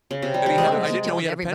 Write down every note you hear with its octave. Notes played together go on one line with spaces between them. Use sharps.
C#3
C3
G3
G3
G#3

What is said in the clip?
That he had, oh, a, I he didn't know he had everybody.